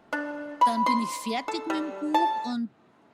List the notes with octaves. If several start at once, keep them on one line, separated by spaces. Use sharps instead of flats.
D4
B5
C6
A4
G3
A5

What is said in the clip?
dann bin ich fertig mit dem Buch und